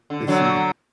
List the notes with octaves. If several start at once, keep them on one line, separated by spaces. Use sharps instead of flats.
D3
D3 F#3